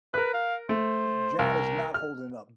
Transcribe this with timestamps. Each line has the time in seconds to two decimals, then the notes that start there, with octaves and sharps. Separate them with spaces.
0.14 A#4 B4 F#6
0.34 F5
0.69 A3 C5
1.39 C2 A#4
1.94 F6